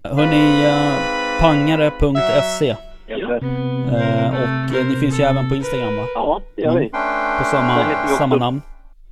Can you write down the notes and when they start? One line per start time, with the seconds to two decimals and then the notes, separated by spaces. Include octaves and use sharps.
0.18 G#2 C4 B4 F5 B5
2.14 F#3 E5
3.41 C3 B3
3.96 A#4 C5
4.31 A3
4.71 A#4 C5
5.09 A4
5.61 A#4 B4
6.93 A3 C#4 D4 B4 G5 C6